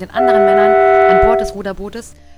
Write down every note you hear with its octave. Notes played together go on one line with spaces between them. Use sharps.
G4 E5 F#5